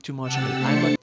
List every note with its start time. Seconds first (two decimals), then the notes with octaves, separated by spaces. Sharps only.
0.21 C3 G4 F#5 A5 E6
0.56 A3 D4 C5 A5 C#7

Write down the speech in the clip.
too much on it. I'm not